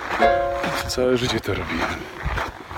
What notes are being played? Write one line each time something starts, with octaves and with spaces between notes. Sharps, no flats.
F4 C5 C#5 F5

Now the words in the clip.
Całe życie to robiłem.